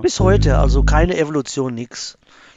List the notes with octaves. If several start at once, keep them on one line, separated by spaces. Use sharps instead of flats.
G#1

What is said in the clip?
Bis heute, also keine Evolution, nichts.